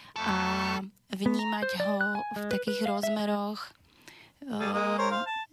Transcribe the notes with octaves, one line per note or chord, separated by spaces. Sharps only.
F2 A3 A4 C#6
B3
A#5
C5
D5
F#6
G#5
G#3
B4
B4
F5
E5
G#3
G3 G#4 A4
G#3 A#3 D#5
A#4 C5 C#5
C5 F5
A5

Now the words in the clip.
a vnímať ho v takých rozmeroch o,